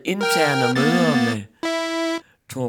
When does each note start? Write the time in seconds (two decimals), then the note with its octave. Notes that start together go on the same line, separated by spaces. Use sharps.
0.21 A#4 G5 F6
0.76 A#3 B3 A6
1.63 E4 E5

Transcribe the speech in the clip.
interne møder med Thor